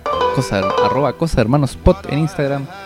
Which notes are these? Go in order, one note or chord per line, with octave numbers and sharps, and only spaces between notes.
D5
C5
B4
D5
C5
B4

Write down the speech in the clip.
Cosa, arroba Cosa Hermanos Spot en Instagram,